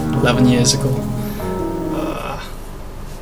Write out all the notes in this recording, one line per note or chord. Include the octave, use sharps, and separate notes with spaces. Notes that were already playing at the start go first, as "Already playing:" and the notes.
Already playing: D#2
C#3
G#3
C#3
E1
G#3
G#3
F#2
E3
D#4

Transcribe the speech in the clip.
11 years ago. Uh,